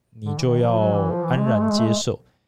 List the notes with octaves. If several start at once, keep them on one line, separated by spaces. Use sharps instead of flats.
D3
E3
D#3
F3
F#3
E3
F3
E3
G#3
A3
G#3
A3
G#3
A3
G#3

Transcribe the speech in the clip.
你就要安然接受，